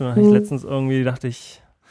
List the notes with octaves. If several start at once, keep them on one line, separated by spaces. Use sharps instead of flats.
G#3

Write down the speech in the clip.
Und dann habe ich letztens irgendwie, dachte ich,